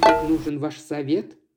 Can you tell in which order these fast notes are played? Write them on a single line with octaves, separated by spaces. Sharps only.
A5 E5 A#4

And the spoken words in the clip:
так нужен ваш совет.